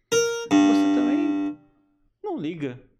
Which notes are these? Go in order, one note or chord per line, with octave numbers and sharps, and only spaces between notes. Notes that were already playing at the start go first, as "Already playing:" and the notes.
A#4
G2